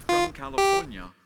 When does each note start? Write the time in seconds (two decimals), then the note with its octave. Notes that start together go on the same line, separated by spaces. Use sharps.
0.09 F4
0.58 G4